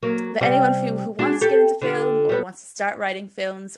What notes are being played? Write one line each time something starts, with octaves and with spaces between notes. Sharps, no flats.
F#3 A#3
C3 G3 C4
G#3 D4 F#4
G4 A4
D3 F4 G4
G3 B3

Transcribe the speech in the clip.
but anyone who, who wants to get into film or wants to start writing films